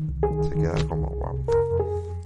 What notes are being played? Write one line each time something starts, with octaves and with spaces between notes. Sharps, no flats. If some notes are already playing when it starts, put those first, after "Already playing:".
Already playing: D#3
C2
G#4
D#3
D#3
C2
C2
C3
F2 A#4
F2
G#4
F2